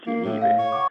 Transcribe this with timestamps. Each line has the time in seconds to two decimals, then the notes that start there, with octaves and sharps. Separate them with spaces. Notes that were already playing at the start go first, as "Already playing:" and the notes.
0.06 A#3
0.24 A2
0.41 F5
0.58 C#5
0.72 F#5 C#6 D6